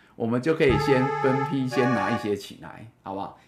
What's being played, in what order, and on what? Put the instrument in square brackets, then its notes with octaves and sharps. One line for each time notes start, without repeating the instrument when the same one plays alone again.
[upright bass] D3 [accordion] G#4 A4
[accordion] F#4 D5 G#5